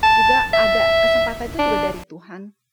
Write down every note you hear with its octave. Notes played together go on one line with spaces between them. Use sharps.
A5
E5
D4